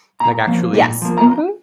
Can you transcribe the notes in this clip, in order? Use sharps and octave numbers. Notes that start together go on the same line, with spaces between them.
A#2 A#5
F3 A#3
A#2
F3 A#3
A#5